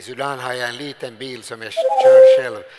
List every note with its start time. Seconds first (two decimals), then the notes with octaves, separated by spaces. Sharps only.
1.77 E5
1.83 C5
1.90 G#5
1.96 G5
2.03 C5